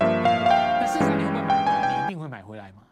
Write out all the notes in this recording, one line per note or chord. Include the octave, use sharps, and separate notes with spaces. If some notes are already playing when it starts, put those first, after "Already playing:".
G2 F3 A#3 E5
F5
F5
G5
G2 E3 G#3 C#4
G5
G#5
G5